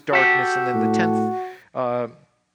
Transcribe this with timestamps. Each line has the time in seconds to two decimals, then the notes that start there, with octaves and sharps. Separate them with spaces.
0.12 F#4 G4 A4
0.75 A2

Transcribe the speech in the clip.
darkness. And then the tenth uh,